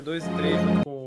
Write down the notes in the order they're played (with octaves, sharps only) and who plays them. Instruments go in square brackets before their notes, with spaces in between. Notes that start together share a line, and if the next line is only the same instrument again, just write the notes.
[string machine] F#2 F3 G#3 D#5